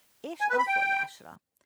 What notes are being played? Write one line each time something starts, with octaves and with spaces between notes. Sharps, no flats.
G#5
B4
B5
G5